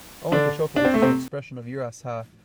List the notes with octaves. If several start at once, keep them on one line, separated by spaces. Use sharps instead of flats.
D3 D4
D4
C4
A3
C3 C4